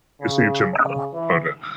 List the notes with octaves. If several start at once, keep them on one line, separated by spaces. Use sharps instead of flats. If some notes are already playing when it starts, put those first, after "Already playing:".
C#3
C#3
E3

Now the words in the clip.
အစီဖြစ်မှာပါဟုတ်တယ်